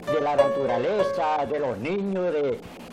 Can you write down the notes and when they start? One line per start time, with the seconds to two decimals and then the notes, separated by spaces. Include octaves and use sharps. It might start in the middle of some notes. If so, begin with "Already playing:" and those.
0.07 D5
0.38 C#5
0.69 C5
0.99 C#5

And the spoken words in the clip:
la naturaleza, de los niños, de,